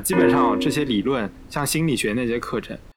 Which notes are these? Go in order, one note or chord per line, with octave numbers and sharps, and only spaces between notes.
C4 D4 F4 A#4 C#5